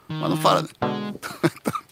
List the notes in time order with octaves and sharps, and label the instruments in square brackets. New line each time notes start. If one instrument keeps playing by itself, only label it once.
[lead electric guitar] D#3
[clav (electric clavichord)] B2 D3 [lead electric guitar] G#3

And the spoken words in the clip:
Mas não fala.